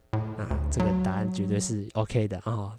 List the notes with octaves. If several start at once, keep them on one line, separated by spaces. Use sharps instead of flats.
A2
D2
F#3